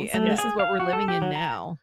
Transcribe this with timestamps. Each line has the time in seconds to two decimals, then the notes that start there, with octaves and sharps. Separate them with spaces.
0.14 A3
0.38 G#4
0.59 F5
0.80 F#4
0.93 A4
1.08 G4
1.22 F#3
1.35 A#5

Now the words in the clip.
things. And Yeah. this is what we're living in now.